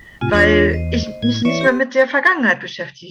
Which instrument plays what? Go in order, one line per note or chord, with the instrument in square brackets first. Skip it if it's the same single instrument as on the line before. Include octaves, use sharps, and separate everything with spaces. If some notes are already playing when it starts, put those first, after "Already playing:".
[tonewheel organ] A2 C3 G#5 [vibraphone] F4
[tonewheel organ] E2 [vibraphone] D4 F4 C#5
[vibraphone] C5 D#5
[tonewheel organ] A2 G#6
[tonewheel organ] E3 C#6 [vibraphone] C#5 D5 E5
[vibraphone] G4 C6